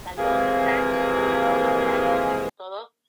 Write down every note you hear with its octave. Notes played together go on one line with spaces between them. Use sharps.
C3 E3 F3 G#3 A#3 G#4